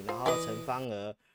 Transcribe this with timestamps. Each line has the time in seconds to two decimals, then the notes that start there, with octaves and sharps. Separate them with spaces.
0.09 F4 C5
0.26 E3 B4 D5 D#5 G#5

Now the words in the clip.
然后陈芳儿、